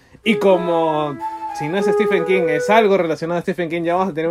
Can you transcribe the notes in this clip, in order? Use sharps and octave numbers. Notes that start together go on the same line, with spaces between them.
G#4
E4
A5
G#5
G#4
B4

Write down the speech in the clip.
Y como si no es Stephen King, es algo relacionado a Stephen King, ya vamos a tener